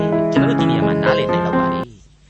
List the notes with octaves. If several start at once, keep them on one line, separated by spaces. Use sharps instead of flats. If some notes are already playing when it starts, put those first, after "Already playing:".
Already playing: E3 G#3
E4
C#3
E3
G#3
C5
F3
C4